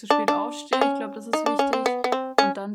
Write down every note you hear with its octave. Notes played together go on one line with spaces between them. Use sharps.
D4
D4
C4
C#4
D#4
D4
C#4
C4
B3
B3
C4
C#4